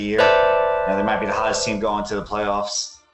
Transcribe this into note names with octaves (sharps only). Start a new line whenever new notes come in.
B4 C5 D5 E5 A5 D6